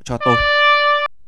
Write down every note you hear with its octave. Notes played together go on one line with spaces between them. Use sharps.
D5